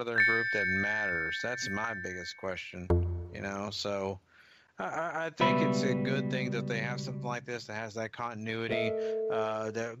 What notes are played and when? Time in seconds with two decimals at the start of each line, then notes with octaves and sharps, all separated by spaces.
0.16 G6 A6 C#7
2.90 F2
5.40 C#2 B2 G3 B4 E5 B5
8.69 A3 A4 A#4 C5 D#5 E5